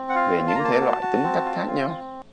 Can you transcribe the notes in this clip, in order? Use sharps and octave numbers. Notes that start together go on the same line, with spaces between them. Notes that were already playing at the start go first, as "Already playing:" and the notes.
Already playing: C4
F#5
F4 F5
F4
A5
A#5
A#3
A5
F#4
F#4
C4
F4
F4
C4